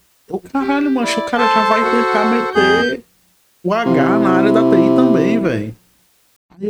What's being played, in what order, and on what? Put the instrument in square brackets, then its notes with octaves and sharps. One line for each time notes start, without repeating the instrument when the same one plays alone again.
[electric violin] G4
[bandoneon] E4 [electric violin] D5
[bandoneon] A4 C5 [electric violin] A5 C6
[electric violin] F#4 F#5
[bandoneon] F2 G#4 [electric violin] G6
[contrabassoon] C3 [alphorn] E4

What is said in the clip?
O caralho, mancho, o cara já vai tentar meter o H na área da TI também, velho. Aí